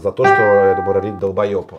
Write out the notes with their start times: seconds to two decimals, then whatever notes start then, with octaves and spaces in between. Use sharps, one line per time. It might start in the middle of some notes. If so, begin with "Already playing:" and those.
0.24 G4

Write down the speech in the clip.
За то, что, я думаю, Рарит долбоеб.